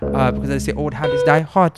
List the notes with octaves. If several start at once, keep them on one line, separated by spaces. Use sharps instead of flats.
C#2
B4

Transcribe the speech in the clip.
uh, because as they say, old habits die hard.